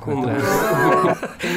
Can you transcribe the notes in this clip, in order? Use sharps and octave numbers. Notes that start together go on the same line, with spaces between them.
D3
G2 C#3
E2 G3 G4 B4 C#5
A3
D3 E4 F#4
B2 D3 F3 A3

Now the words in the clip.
heter det.